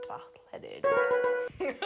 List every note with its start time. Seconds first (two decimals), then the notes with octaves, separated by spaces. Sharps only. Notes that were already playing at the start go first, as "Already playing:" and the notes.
Already playing: B4
0.84 C#5
0.92 A#4
0.97 B4
1.11 B4
1.24 B4